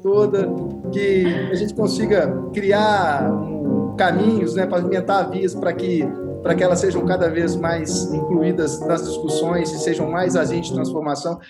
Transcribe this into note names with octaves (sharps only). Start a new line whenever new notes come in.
C3
D#3 F#3 C4 F4
C#2
C3 F#3 C4
C#2
C3 F#3 C4
C#2
C3 F#3 C4
C#2
C3 F#3 C4
G#1
G#2 D#3
G#1
G#2 D#3
G#1
G#2 D#3
G#1
G#2 D#3
A#2
G#3 C#4 F#4
A#2
G#3 C#4 F#4
A#2
G#3 C#4 F#4
A#2
G#3 C#4 F#4
F#1
F2 D#3 F#3 C#4
F#1
F2 D#3 F#3 C#4
F#1
F2 D#3 F#3 C#4
F#1
F2 D#3 F#3 C#4
D#2
D#3 A#3 D#4 F#4
D#2
D#3 A#3 D#4 F#4
D#2
D#3 A#3 D#4 F#4
D#2
D#3 A#3 D#4 F#4
C2
C3 F#3 C4
C2
C3 F#3 C4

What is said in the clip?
toda que a gente consiga criar um, caminhos, né, pavimentar vias para que para que elas sejam cada vez mais incluídas nas discussões e sejam mais agentes de transformação.